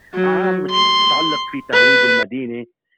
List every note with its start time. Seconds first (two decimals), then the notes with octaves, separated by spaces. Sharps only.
0.14 F#3
0.71 C6
1.73 B4